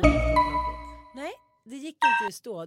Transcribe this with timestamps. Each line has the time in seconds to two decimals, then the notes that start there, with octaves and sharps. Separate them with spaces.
0.03 A#1 D4 D#5 C#7
0.36 B5
2.02 A#5 G6 E7